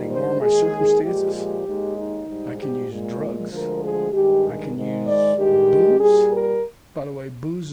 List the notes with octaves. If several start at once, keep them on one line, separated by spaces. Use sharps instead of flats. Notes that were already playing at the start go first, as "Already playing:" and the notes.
Already playing: G#2 D#3 G3
C5
D#2 D#3 G#3 G#4
A#2 F3 G#3 G4
G4
D#2 D#3 G#3
D#4
G#2 G3
G4
A#2 G#3
D2 D3 F3 G#3 A#4
G#4
G2 D#3 G#3 G4
G#2 D#3 G#3
D5
G2 D#3 G#3 G4
A#2 G3 G#4
A#4